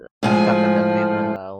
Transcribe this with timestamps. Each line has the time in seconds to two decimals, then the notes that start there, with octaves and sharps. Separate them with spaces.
0.23 A2 F3 G#3 G#5